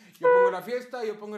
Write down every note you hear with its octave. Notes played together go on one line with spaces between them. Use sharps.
B4